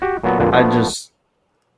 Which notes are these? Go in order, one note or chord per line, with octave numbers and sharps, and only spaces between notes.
F#4 G4
A#2 F#3 B3 A4
F2 A#2 D3 B3
F3 A3 B3 D4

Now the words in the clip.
I just,